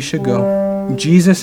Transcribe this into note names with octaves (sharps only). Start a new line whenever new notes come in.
G3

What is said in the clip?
should go. Jesus